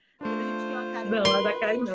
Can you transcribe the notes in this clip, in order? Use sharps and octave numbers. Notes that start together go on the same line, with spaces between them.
A3 D4 F4 C5
A#4 B4 C6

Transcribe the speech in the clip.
Quando a gente tem uma cárie não, no dente. Da cárie não.